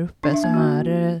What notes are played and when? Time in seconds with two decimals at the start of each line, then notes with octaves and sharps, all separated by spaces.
0.24 D4
0.34 E5
0.44 A#3
0.54 F#4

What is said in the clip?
uppe som är eh,